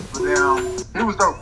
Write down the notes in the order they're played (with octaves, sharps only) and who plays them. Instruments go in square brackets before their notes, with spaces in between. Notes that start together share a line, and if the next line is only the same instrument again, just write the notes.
[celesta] F#4